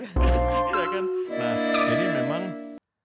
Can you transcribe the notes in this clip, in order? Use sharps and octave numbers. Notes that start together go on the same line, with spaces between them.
B1 D4 C5 F5 C6
F#4 E6
A#3 D4 E4 D5 D#5
D6 D#6